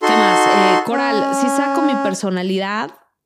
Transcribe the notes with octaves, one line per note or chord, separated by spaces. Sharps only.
D#4 F#4 A4 C6
C#4